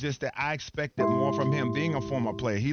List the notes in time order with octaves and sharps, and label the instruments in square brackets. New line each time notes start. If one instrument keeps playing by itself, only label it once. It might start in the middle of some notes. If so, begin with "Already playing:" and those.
[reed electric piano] G#2 E4 G4 C6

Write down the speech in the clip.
just that I expected more from him being a former player. He